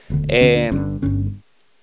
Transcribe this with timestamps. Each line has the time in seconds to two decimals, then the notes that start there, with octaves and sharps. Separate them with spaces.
0.10 E1 D2 D3
0.40 D2 D3 C#4
0.56 D4
0.71 G1 G2 D3 C#4
1.02 G1 G2 D3 C#4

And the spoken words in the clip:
eh,